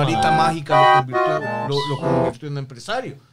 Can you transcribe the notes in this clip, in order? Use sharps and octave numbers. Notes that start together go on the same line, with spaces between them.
D2 G5
F#4 D#5 G5 B5
F4 F#4 D#5
A#2 G#3 A5
B5
E2 C3 E3 F3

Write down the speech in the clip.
varita mágica lo convirtió, lo, lo convirtió en empresario.